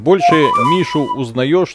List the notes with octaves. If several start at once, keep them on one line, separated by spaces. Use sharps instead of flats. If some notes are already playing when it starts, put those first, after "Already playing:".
F5
C6
B5
D6
B5